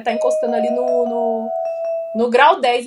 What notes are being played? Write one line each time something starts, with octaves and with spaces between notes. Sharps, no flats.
D#5
F#5
D#5
E5
E5
F#5
E5
E5